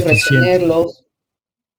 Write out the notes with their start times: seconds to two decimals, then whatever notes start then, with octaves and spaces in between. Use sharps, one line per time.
0.11 E7
0.17 D#7
0.22 F#6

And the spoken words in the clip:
tratar de Retenerlos.